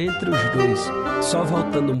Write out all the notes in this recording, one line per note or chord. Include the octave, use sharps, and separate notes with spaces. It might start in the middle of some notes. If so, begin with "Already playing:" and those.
G2 F5
D3 F3 D#5
A#2 G4
G3 C4 G4
C3 D4
D#3 G#3 C4
G#2 D4
D#4